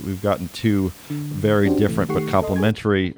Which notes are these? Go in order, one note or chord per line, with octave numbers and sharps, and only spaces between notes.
D3
C#4 D4 F#4 G4 C5
C2 A2 C3 E3 A3
D#3 A3 G4 F#5 C#6 C7
A4 D#5 C6
G#4 G#5 G#6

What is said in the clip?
we've gotten two very different but complementary